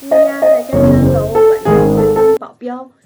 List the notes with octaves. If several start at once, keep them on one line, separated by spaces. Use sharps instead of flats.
D#5
D#5
F#1 E2 C#3 C#5
C5
A4
G#1 G#2 D#3 G#3 G#4
A4
A4